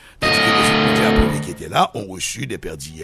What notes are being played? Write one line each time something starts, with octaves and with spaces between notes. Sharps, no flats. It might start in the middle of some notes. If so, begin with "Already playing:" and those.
D2 D#5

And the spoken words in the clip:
Tandis que les autres médias privés qui étaient là ont reçu des paires